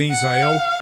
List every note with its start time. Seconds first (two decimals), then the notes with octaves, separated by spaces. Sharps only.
0.10 F#5
0.42 F5